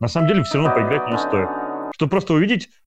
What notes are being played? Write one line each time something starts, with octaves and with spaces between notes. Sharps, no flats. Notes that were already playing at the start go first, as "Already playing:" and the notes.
E5
D#4
F#3 B3 D#4 D5
D3 C#4 D#4